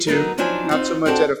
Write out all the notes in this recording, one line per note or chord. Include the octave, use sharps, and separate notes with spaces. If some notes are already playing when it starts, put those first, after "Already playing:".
F#3 B3 D#4 A#4
F3 F#3 D4 D#4 C5 G#5
C4 D#4 F4
C4 D4 F#4 A4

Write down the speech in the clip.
too, not so much at a